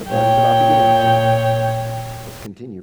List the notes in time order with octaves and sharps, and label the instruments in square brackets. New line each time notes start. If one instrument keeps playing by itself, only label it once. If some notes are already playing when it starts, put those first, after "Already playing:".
[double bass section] A#2 [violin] C#5 [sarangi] G5